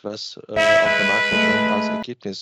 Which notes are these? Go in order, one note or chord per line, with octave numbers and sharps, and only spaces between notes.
E4 E5
G#3 B4
G#3 A3